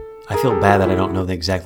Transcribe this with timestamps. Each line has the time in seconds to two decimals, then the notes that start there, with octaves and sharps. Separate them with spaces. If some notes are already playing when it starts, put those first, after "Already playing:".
Already playing: A4
0.34 G#4 A#4
0.50 G4 A4
0.67 F#4 G#4
0.85 E4 F#4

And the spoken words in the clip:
I feel bad that I don't know the exact.